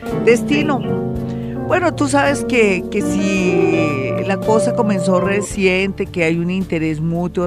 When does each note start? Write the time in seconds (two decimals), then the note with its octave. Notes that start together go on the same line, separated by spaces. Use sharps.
0.02 A#3
0.11 C3 D#3 F#3 A3
0.48 C3 D#3 F#3
0.84 C3 F#3 A#3
1.20 C3 F#3
1.56 A#2 F#3 C4
1.92 A#2 F#3
2.28 A2 F#3 A#3
2.65 A2 F#3
3.00 A#2 F#3 D4
3.18 D#4
3.37 A#2 F#3 F#4
3.49 G4
3.61 F#4
3.73 A#2 F#3 D5
4.09 A#2 F#3
4.45 C3 F#3 D5
4.81 C3 F#3
5.17 A#2 F#3 C5